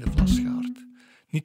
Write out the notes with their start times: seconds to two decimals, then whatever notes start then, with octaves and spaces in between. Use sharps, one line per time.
0.06 E3
0.18 F#3
0.30 B3